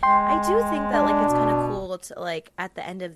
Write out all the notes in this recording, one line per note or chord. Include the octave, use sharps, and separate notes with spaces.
G#3 G5 C6
D4
B2